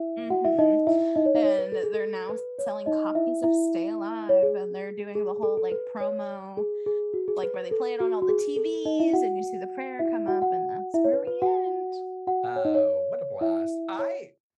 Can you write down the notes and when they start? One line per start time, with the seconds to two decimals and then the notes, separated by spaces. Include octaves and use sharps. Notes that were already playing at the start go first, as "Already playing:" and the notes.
Already playing: E4 E5
0.30 F#4 F#5
0.45 E4 E5
0.59 D#4 D#5
0.87 E4 E5
1.16 D#4 D#5
1.26 C#5
1.34 D#4 D#5
1.44 C#5
1.58 B4
1.72 A4
1.83 G#4
1.94 A4
2.29 B4
2.59 C#5
2.86 D#4 D#5
3.15 E4 E5
3.43 E4 E5
4.29 C#5
4.43 G#4
5.15 G#4
5.43 A4
5.57 A4
5.72 B4
6.00 C#5
6.57 G#4
6.86 G#4
7.14 F#4
7.28 G#4
7.43 B4
7.71 A4
8.00 F#4
8.22 F#4
8.29 G#4
8.56 A4
8.85 D#4 D#5
8.99 E4 E5
9.13 F#4 F#5
9.99 E4 E5
10.28 F#4 F#5
10.42 F#4 F#5
10.94 E4 E5
11.04 C#5
11.13 B4
11.27 B4
11.42 F#4 F#5
12.27 F#4 F#5
12.56 C#5
12.65 D#4 D#5
12.75 C#5
13.41 E4 E5
13.99 C#5